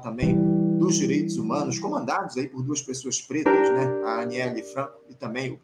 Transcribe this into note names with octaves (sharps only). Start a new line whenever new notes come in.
E3 G3
D4 G4 A#4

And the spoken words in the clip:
também dos Direitos Humanos, comandados aí por duas pessoas pretas, né, a Aniele Franco e também